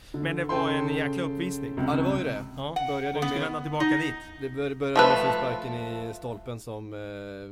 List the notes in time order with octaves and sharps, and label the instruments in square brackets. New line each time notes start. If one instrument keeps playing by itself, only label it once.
[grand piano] D3
C#3 A4 G5 C6
C#2 C3
[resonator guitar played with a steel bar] F#5
B3
D#4
[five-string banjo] F3 A3 B4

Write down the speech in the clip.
Men det var en jäkla uppvisning. Ja det var ju det. Ja, Började om vi ska med- vända tillbaka dit. Det bör- började med frisparken i stolpen som eh,